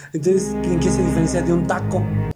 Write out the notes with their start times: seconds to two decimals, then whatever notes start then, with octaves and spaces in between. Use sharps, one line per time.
0.22 C2 C3 D#3 G#3
1.77 A1 G#2 D#3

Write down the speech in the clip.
Entonces, ¿en qué se diferencia de un taco?